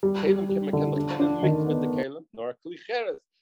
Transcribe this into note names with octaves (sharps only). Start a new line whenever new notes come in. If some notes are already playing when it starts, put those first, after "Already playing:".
G3
G3
G3
D3
D4
D4
D#3
B3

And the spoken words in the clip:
kelem kem me ken doch keinen mix mit de kelem nor klicheres